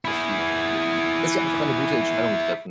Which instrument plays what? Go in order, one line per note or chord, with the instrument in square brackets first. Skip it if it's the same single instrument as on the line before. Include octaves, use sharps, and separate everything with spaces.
[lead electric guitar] E4 G#4